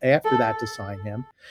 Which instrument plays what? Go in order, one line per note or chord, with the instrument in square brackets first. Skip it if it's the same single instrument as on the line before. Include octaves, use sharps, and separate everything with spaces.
[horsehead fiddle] A4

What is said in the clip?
after that to sign him.